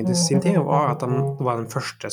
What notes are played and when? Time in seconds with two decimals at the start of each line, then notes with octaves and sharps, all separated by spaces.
0.04 F#3
0.13 F3
0.23 E3
0.33 F#3
0.44 F3
0.56 E3
0.72 D#3
0.88 D3
1.05 C#3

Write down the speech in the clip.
i sin tid, var at de var den første